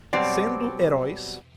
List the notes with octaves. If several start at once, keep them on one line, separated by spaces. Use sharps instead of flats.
B2 F#3 G3 C4 D5